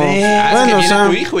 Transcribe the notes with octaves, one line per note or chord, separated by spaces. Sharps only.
G#5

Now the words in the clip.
sí. Ah, es que Bueno, o viene sea. tu hijo